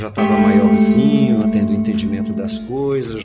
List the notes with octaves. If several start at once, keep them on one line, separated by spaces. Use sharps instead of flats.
G#3 A3 G4 G5